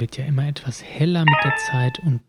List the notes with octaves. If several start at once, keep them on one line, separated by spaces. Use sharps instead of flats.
A#5
D#5
G#5
A4
A5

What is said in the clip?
wird ja immer etwas heller mit der Zeit und